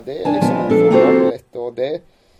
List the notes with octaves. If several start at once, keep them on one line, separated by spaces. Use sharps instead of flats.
F2 D4 G#5 A5
F3 B3 D#5
D4 A4
A#3 C4 F4 F#4 A4 C5